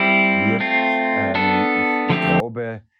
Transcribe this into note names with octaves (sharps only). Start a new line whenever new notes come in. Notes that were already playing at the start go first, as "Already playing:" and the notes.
Already playing: G3 C4 E4
A3 C4 F4
B3 D4 A4
D3 F3 A3 C4 G4